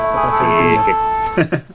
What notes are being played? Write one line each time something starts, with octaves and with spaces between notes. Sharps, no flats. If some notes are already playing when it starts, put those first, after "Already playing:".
Already playing: A3 E4
G#4
A4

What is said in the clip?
esto parece el Sí, Tinder. que,